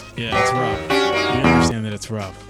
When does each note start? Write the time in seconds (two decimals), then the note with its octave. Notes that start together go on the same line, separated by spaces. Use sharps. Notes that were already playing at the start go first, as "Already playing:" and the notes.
0.32 B2 F#3 G4
0.55 D#2
0.90 C#4 D4 F#4 G4 F#5
1.12 A#3 D#4
1.44 E2 A#3 F#4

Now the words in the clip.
Yeah, it's rough. We understand that it's rough.